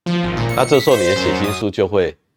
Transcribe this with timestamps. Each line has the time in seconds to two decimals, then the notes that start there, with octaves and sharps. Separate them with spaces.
0.06 F3
0.23 G#1
0.37 A#2
0.49 C#7
0.74 B6
0.91 C5
1.16 F#2
1.44 D#6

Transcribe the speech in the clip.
那这时候你的血清素就会